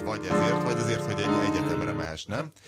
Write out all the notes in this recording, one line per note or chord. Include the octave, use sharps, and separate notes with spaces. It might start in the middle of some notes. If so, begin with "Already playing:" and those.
Already playing: D#3 G#3 D4 F4
D3 F3 G#3 D4
D3 G#3 D#4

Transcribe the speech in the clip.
Vagy ezért, vagy azért, hogy egy egyetemre mehess, nem?